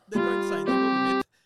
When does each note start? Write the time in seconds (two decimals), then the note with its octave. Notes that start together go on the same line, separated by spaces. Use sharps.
0.15 G3 F4
0.67 C4 G4